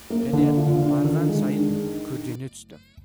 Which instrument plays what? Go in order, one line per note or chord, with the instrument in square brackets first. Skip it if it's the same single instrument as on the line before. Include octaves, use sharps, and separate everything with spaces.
[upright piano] A#3
[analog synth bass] D3 [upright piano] D4
[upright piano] F4
[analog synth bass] D3
[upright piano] D4
[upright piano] D3 [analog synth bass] D#3
[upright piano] G#3
D4